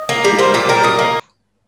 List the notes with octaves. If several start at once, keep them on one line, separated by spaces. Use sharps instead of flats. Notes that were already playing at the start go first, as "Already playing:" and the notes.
Already playing: D#5
A#3
G3
A#3 C5
A#2 G4
G3 A#4
A#2 D#5
A#3